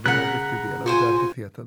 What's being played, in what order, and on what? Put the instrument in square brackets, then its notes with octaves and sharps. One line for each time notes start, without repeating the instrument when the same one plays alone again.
[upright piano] C#3 [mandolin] A#4 F#5 [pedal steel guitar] F#6 [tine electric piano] B6
[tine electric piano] F4 [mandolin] F#4 C5 G#5